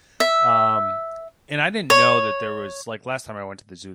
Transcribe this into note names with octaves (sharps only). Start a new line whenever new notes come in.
E5
C#5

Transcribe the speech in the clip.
Um and I didn't know that there was like last time I went to the zoo